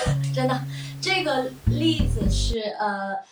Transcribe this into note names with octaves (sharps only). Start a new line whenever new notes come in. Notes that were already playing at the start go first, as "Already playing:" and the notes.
C#3
A#2
D#1
D1 G1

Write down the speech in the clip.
真的。这个例子是呃